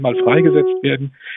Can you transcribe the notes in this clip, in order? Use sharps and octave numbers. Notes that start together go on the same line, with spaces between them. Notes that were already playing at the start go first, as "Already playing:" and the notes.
F#4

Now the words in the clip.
mal freigesetzt werden,